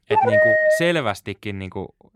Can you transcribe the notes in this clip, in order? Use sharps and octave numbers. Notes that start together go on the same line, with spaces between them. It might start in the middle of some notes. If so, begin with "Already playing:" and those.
G#4
A5
G5
B4
D#5